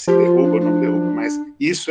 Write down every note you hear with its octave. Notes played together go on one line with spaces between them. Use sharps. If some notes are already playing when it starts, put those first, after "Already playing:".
F3 G4
F4
D4
D4